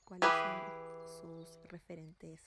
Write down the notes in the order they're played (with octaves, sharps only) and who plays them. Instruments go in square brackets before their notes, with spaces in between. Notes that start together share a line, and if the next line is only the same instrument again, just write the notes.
[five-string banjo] E3 G4 G#4 B4